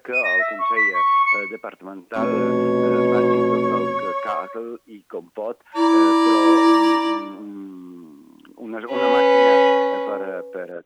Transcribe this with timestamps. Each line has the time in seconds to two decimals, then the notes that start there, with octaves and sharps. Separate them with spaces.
0.13 D#7
0.24 A#6
0.39 E5
0.59 C#6
0.76 B6
0.94 C#6
1.26 C#7
2.16 F1 B2 C#5
5.75 E4 D5 A#5
8.90 C#4 B4